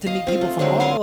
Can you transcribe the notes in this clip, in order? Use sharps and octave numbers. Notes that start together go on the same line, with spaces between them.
D#5 F5
C4 F4
A3
D3 F#3 G#3 C4
A#4 F5 G#5 C6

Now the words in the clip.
to meet people from all